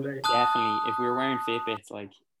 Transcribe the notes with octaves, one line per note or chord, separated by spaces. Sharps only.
A5 D#6 F#6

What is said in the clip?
day. Definitely, if we were wearing Fitbits, like